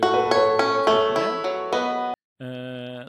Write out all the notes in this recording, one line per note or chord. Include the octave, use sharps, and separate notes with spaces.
F#4 A4
B4
A4
B4 C#5
A4
C#4
A3 A4 C#5
E4
F#3
B3 B4 D#5